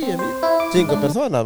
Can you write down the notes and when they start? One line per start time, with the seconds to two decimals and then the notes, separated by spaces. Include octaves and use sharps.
0.02 C4
0.19 C5
0.43 E4
0.60 D6
0.77 G#2
0.89 D4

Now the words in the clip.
mí cinco personas.